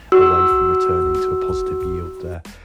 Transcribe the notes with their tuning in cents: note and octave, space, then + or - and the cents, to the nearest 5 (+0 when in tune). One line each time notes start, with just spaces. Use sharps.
F#4 +15 E6 +0